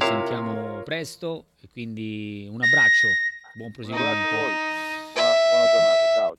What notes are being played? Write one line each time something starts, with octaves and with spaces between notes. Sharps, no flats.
C3 E4 F4 A#4 C#5 F5
A#6
D#4
E5